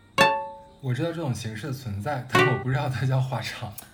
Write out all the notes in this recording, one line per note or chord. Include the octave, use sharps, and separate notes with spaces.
C#5 A5
F#4 G4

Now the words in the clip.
我知道这种形式的存在，但我不知道它叫花场。